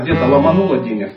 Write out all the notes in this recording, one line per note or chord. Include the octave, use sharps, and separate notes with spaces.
F#2 D#3 E3 G#3
F#3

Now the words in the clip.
где-то ломануло денег